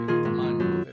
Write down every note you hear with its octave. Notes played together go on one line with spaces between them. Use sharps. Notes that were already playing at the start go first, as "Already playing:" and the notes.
Already playing: A#2
D#3 F4 G#4
G#2
D#3
F#2